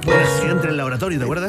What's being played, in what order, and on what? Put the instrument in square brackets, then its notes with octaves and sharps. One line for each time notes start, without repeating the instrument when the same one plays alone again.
[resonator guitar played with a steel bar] C#3 A#4 B4